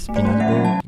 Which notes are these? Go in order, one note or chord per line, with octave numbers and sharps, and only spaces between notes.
A3
C5 D5
C#4
F#3 E5 F#5
F#3
A5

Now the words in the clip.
spinać, bo